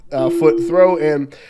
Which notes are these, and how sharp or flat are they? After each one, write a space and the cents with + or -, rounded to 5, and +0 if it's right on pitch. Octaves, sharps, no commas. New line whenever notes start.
F4 -45